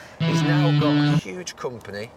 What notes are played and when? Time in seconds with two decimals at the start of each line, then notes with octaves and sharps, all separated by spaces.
0.21 E3
0.31 E3
0.41 D3
0.81 D3